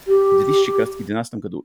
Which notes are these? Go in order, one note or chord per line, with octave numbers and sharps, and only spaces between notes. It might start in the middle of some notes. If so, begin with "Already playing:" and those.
G4